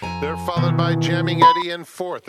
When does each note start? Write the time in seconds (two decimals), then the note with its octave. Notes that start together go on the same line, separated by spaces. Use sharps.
0.02 F2 G#5 A#5
0.56 B2 D#3 E3
1.42 B5